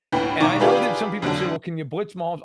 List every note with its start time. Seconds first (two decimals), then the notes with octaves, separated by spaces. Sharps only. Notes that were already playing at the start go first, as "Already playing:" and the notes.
0.12 G1 D2 A2 B4 G5 B5
0.40 B1 D#3 A#5 C#6 D6
0.59 D4 F4 G4 G#4 B4 D5
1.22 F2 D3 F#3 D4